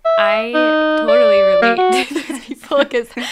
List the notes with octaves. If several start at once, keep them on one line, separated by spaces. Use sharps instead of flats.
E5
D#4
D5
A#3
F#4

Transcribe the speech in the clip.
i totally relate to those people because